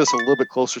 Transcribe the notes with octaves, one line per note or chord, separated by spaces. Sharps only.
B5
C#6
A6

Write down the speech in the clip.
us a little bit closer